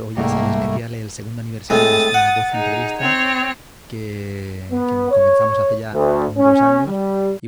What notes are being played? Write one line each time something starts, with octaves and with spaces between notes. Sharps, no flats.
C2 G#2 A3 A#3
A2 G#3 C4 D#6 A6
F#5
D#4 G#4
C4 C#5
B3
C#5
D2
C#4
G3